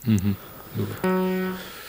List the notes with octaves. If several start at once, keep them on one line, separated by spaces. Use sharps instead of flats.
F#3